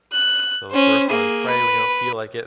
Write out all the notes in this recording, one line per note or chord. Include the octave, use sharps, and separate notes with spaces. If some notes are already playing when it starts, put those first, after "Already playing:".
F#6
C#4 C5
A#3 G#4
B4